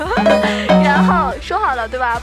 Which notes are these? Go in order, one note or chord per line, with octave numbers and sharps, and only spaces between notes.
G#3
E5
B4 D#5
G#3
F#3 D#5 F#5
F#3